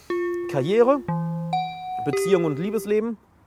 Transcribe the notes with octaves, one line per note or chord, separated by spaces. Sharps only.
F4
E3
F#5
G4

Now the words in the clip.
Karriere, Beziehung und Liebesleben,